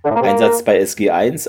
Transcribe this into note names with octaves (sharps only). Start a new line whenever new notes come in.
D3
A2
A#3
C3
A#3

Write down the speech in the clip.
Einsatz bei SG1?